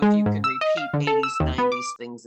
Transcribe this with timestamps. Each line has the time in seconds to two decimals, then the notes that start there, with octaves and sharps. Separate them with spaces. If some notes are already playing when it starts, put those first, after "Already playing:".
0.02 G#3
0.26 G#2
0.44 E6
0.61 D#5
0.77 F5
0.94 D3
1.07 A4
1.23 E6
1.40 D#2
1.58 B3
1.72 D6